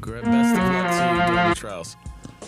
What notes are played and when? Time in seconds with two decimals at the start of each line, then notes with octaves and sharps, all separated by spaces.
0.23 A#3
0.54 F#3
0.84 F3